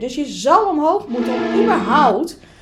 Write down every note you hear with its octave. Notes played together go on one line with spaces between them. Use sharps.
A#3 E4 F4 G#4 A4
F#2 C#6 D#6